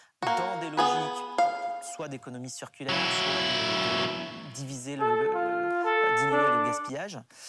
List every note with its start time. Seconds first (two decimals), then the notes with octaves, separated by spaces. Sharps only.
0.22 A#3 F#4
0.77 B3 G#4 B4
1.38 F5
2.89 F#3 E4
5.00 A4
5.35 F4
5.84 A4
6.32 D4